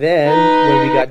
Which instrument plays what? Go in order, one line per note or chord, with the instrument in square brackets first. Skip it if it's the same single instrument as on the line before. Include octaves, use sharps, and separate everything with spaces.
[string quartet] D#4 B4